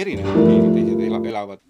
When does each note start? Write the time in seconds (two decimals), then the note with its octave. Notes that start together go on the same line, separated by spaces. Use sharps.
0.13 G2
0.35 F3 A3 E4 A#4